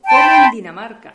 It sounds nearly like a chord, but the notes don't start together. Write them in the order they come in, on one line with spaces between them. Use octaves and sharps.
G5 A5 C6 B5